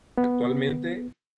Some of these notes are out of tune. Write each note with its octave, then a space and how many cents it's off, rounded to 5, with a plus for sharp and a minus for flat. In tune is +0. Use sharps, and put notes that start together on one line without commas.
B3 +0